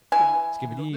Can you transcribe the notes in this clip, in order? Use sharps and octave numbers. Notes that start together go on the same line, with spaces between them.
E3 G#5